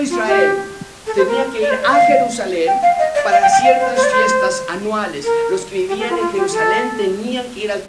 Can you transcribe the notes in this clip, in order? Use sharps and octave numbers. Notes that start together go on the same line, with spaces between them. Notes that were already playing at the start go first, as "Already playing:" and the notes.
F4
G4
A4
C5
A#4
D5
C5
D5
F5
G5
F5
D#5
D5
F5
G5
G5
F5
C5
C5
D5
C5
A#4
G4
A4
F4
F4
G4
A4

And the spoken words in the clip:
Israel tenía que ir a Jerusalén para ciertas fiestas anuales. Los que vivían en Jerusalén tenían que ir al